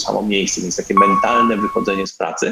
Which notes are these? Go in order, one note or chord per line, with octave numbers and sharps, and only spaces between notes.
C#6